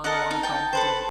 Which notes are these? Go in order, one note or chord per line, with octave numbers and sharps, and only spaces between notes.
A4 A#4 D#5 F#5
D#4
G5 A5
A4 B4 C5